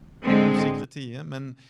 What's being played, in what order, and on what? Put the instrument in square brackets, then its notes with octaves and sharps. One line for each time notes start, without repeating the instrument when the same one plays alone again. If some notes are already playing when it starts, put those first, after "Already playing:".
[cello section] A2 D3 G#3 C4